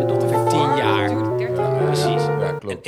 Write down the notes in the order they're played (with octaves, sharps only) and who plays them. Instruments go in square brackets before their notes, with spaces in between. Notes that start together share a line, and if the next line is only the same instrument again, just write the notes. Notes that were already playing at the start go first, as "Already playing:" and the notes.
Already playing: [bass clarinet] A#2 [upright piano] C4 F#4
[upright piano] G4
A4
A4
A4
A4
[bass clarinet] A2 [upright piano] G4
[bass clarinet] G#2
A2
B2
B2
[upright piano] G#4
[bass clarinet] C3
[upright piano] G4
[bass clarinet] D3 [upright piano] F#4
[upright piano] F#4
F4
A#4
A#4
A#4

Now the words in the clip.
het ongeveer tien jaar. Dat duurde 30 Ja, jaar. ja, Precies. Ja, En klopt.